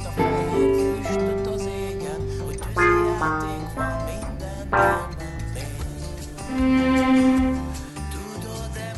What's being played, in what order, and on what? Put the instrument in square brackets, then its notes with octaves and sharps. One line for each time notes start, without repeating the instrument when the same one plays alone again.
[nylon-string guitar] D3 F3 C4 E4 A4
C#4 E4 G4 A4
G3 E5
[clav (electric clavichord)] F3 F4 G#4
D#3
C4 E5
G2 A#2 G3
[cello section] C4